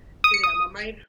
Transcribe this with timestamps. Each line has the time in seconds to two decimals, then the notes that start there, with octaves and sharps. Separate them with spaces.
0.24 D#6
0.34 C#7
0.44 D#6